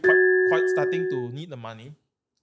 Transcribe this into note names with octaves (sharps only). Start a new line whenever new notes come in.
F#4 G#6 A6